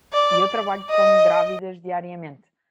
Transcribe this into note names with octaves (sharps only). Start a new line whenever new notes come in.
D5
D#5